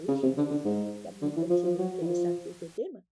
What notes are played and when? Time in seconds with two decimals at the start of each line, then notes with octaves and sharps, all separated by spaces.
0.08 C#3
0.23 C3
0.37 D3
0.51 D3
0.65 G#2
1.22 D3
1.36 E3
1.50 F3
1.64 F3
1.78 F#3
2.01 E3
2.06 F3